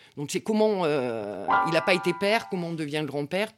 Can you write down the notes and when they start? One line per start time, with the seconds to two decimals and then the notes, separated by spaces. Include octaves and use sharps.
1.48 G5 A5 B5 D6 F6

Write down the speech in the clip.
Donc, c'est comment euh, il n'a pas été père, comment on devient grand-père.